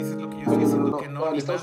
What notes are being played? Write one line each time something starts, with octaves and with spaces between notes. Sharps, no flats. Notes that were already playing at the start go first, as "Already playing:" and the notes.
Already playing: G#3 D#4 A#4 C#5
A#2 G3 A#3 D#4 G#4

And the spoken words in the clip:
Eso es lo que yo estoy no, no, diciendo no, que no, no, en Estados